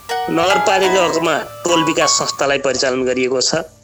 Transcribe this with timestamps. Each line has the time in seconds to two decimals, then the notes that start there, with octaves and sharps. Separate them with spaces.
0.09 A#4 F#5
0.50 D4 E4 G#4 F6
0.83 B3 D#4 E4 C5
1.25 D5
1.68 C#4 B4
2.01 C#6